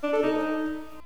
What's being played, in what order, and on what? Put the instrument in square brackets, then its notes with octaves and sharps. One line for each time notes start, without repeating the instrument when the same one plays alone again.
[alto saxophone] D4
A4
D#4